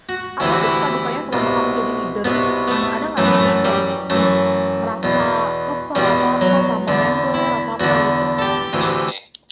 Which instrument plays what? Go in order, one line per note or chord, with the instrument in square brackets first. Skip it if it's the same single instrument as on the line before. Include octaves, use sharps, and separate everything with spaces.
[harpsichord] F#4
D2 C3 E3 E4
F#4
E4
C2 B2
C2 B2 B3
B3
A3
F#2 E3 A3
B3
A3
G3
F#2 E3 A3
E2 B2
E2 B2 G3
F#3
E2 D3
E4
E2 D3 F#4
A4
G4
D2 C3 E3